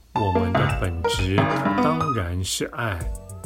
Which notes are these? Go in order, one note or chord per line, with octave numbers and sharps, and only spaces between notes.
A5
A#3
C#2
E7
A#4
D#7
G#1
F#1
G2
B3
D#6